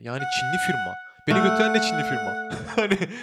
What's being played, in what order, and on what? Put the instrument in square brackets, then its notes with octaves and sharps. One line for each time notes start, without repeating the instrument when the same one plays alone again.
[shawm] F#5
[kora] A3 [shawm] F#5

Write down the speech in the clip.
Yani Çinli firma. Beni götüren de Çinli firma. hani